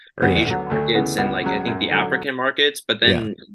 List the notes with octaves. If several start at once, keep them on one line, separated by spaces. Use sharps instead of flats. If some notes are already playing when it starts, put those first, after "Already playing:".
D2 B3
D3 F#3
D2 A3
C#3 E3 B3
C#2 B3
C#3 F#3
F#2
D3 F#3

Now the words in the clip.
or yeah. asian markets and like i think the african markets but then yeah.